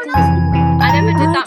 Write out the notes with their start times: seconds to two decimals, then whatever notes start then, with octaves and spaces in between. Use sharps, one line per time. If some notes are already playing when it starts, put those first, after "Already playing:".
0.14 F2 C3 E3 G#5
0.52 F2 C3 E3
0.81 G#5
0.89 G2 E3 A#5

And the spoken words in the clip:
anyone else do that? I never I did that